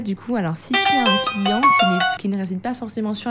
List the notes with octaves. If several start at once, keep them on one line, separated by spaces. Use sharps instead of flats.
G4
G4
C5
D#6
F#5
C#6
F5
F#5